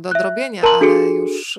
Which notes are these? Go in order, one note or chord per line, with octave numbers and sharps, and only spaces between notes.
E5 F#6
A#4 A5 A#5 C6 F#7
D4 F#4 G#4 A4 C#7